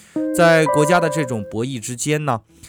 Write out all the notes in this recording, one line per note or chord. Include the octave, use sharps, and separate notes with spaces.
D#4 C5
D5 B5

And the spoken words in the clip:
在国家的这种博弈之间呢，